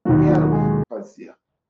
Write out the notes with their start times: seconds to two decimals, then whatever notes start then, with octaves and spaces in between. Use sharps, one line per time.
0.05 D#2 D#3 F#3 F#4
0.28 F#3 F#4
0.52 G#3 G#4